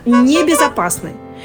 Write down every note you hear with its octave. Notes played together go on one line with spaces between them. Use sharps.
B4 C#5
C5 D5
D5
B4 C#5